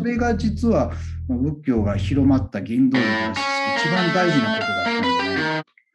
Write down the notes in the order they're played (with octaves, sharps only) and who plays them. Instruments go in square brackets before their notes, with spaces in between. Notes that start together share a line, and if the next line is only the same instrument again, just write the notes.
[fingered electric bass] E1
F1 F#2 A2
[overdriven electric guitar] A2
C#4
A#3
A3
F5
A#3
B4
G4
D#3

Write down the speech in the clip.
それが実は仏教が広まった原動力だし、一番大事なことだったんじゃないのかと。